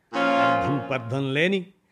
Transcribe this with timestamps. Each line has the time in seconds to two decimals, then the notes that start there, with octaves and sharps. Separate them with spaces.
0.12 A#2 F3 C#4 F4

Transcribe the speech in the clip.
అర్థం పర్థం లేని